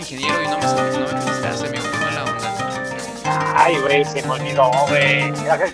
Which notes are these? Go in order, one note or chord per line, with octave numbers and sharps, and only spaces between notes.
C5
D4 D5
G3
C3
D4 D#5
D4
C3
D4 D#5
A#2
D4
D4 F5
D#5
A#2 D5
D#5
A#2
D#4 D#5
G3 F5
C3 D#5
D#4 D5
A#3
A#3
D#3 C5
D#4 A#4
D#3 C5
D#4 D5
D#3
A#3
D3
F3
F3
F3 F5
D3 F5
A#3 F5
D#4
A3